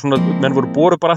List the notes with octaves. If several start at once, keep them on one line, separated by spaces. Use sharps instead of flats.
F3 G#3 A#3 C4 E4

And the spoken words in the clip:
svona, menn voru boru bara